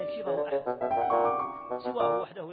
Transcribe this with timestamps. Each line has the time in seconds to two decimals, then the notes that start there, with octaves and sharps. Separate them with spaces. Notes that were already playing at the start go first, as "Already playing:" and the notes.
Already playing: D5
0.26 C#3
0.37 D3
0.51 C#3
0.66 B2
0.81 B2 E5
0.91 G5
0.96 A#2
1.01 F#5
1.10 A#2 C#6
1.25 D6
1.39 C#6
1.70 B2
1.84 B2
1.99 A#2 D6